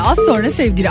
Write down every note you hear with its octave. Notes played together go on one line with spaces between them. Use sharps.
A4